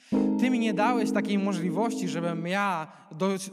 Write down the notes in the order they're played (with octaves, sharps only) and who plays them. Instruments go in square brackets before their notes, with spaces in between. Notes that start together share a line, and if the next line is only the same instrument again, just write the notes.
[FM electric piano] G#3 C4 D#4 A4 A#4